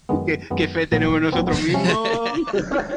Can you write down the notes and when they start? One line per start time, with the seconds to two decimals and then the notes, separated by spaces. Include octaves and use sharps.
0.09 F#2 D#3 G#3 B3
0.50 F#2 D#3 G#3 B3
0.92 A#1 A#2 F#3 B3
1.32 A#1 A#2 F#3 B3 C4
1.47 B3
1.74 C3 F3 C#4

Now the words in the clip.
¿Qué, qué fe tenemos nosotros mismos.